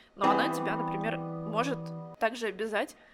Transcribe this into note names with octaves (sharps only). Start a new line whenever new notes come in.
E3 G3 B3 C4 G#4